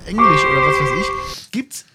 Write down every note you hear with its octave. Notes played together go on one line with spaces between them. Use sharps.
G4 C5 C#6 D6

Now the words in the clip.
Englisch oder was weiß ich, gibt's